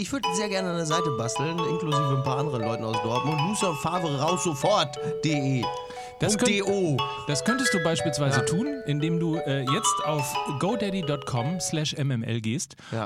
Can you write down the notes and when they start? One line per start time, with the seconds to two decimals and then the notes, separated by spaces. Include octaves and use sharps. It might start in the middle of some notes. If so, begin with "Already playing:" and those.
0.23 A4 G#5 B5
0.57 E5
0.91 A4 B5 D6
1.25 E5
1.36 G#5 B5
1.58 A4 A5 C#6
1.92 C#5 E5 B5 D6
2.26 A4 A5
2.60 D5 F#5
2.94 B4 G#5 B5
3.15 A5 C#6
3.27 F#5
3.32 A5
3.38 G#5 B5
3.61 G#4 A5 C#6
3.95 C#5 F#5
4.28 G#4 A5 C#6
4.62 D5 F#5
4.96 A4
5.29 D5 F#5
5.63 B4 G#5 B5
5.96 F#5
6.31 B4
6.64 D5 F#5
6.99 G#4 A5 C#6
7.32 B4 E5
7.48 E6 G#6
7.65 B4 G#6 B6
7.99 D5 F#5
8.33 A4 F#6 A6
8.66 E5
9.00 A4
9.34 D5 F#5
9.67 G#4 C#6 E6
9.84 B5 D6
10.01 D5 F#5
10.19 A5
10.35 G#4 G#5 B5
10.69 B4 D5
11.03 G#4
11.37 C#5 F#5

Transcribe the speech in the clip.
Ich würde sehr gerne eine Seite basteln, inklusive ein paar anderen Leuten aus Dortmund. Lucien Favre raus sofort.de. Das, könnt, .do. das könntest du beispielsweise Ja. tun, indem du äh, jetzt auf godaddy.com slash mml gehst Ja.